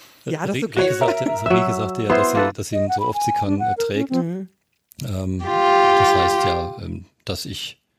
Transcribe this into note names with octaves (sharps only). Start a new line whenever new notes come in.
F#4 C#5
A#4 E5
F#3 E5 E6
B3 E4 C5 C6
A#3 A4 B4
D#5
F#5
B5
G#5
D4
F#5
A#4
C#4
C4
F4 G4